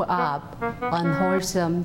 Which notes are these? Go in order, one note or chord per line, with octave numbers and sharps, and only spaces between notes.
B3
A#3
B3
C#4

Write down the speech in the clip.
up unwholesome